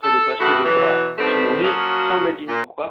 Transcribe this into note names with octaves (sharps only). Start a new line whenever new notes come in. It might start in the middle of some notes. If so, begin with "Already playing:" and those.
A4
A2 C#3 E3 E4 F#4
B2 E3 F#3
D3 D#3 G3 A3 B3 C4
F3 F#3 A#3 C#4 F#4 D#5
A#2